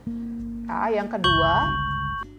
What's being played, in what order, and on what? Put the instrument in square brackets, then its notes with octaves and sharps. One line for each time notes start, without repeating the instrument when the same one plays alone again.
[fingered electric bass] A#3
[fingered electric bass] G1 C#2 [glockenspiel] C#6 G6 F#7